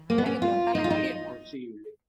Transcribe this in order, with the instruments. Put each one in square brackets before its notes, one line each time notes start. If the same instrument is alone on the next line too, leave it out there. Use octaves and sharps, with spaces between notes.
[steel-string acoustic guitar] A#3
B3
C#4
F4
D#4
F4
D#4